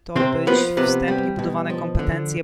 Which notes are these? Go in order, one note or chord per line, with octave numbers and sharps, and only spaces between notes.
C3 C4 C5
F3 B3 B4
C3 B3 B4
G3
B2
F3
D3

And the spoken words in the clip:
to być wstępnie budowane kompetencje